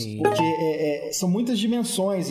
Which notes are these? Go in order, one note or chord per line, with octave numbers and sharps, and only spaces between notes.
G#4
D#5
A5